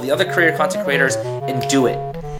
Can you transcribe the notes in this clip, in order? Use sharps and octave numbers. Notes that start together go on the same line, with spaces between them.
B2
C#3
F#3
G#3
F#3
E3
A2
B2
C#3
E3
D3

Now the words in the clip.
the other creator content creators, and do it.